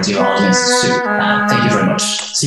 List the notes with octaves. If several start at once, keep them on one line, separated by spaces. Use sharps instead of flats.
B3
G#3